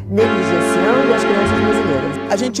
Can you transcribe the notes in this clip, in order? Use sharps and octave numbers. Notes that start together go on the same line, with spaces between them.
A3 C#4 F4 G4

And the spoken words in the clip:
negligenciando as crianças brasileiras. A gente